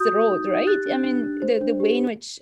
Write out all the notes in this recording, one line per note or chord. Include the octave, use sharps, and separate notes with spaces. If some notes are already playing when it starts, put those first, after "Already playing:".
Already playing: F#4 D#6 G6
F#4
D#4
D#4
G4 F#6 A6
D4
D4
D4
C5
D4
G4